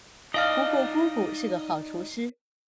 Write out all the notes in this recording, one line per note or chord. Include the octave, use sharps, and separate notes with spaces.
D#4 E4 D5 D#5 F5 F6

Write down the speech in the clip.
不过姑姑是个好厨师，